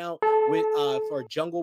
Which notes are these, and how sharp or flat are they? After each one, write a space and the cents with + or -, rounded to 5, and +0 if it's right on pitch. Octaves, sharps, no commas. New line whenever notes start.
A4 -30 A5 +0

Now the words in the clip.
out with uh, for Jungle